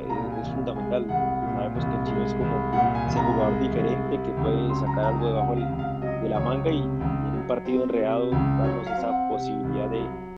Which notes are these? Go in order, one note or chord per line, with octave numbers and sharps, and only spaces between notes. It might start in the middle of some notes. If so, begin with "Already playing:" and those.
Already playing: C2
A#2 A#5
G#5
C2
G#3 G#5
C2 F#5
A#2
C2
G#3
C2
A#2 F#5
G#5
C2
A#5
G#3
C2
C3
C#2
F#3 C6
A#5
C#2 A#5
G#5
C3 F#5
F5
C#2
F5
F#3 D#5
C#2 C#5
C3
C#2
F#3
C4
C3
C#2
F#3 C#5
F5
C4
F#5
C3
C2
F#3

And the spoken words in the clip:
eh, es fundamental. Sabemos que el chino es como ese jugador diferente que puede sacar algo debajo de la manga y, en un partido enredado darnos esa posibilidad de,